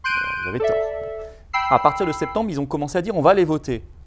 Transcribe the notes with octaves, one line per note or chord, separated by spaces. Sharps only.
C6 F#6 G6 D7 D#7
A4 D5 E5
G5 B5 E6 C7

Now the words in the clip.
Euh, vous avez tort. À partir de septembre, ils ont commencé à dire on va les voter.